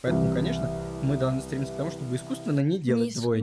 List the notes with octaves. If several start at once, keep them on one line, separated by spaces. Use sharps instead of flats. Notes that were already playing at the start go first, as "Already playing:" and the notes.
C2 C3 E3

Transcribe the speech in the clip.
Поэтому, конечно, мы должны стремиться к тому, чтобы искусственно не делать Не- двойни.